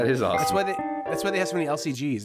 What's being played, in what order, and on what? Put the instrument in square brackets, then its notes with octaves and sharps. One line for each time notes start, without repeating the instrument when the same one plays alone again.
[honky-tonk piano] C#4
[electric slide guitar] B4 [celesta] G5 [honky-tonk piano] D#6 C7
[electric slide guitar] D4 D#4
[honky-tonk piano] E4 G4 C#5 [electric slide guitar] A#4 D5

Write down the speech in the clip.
That is awesome. That's why they. That's why they have so many LCGs.